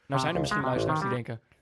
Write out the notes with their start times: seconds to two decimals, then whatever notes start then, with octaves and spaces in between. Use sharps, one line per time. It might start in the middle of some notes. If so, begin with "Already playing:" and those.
0.14 C3
0.35 C#2
0.51 G#3
0.64 C3
0.76 A1
0.89 D#3
1.02 G3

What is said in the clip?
Nou zijn er misschien luisteraars die denken...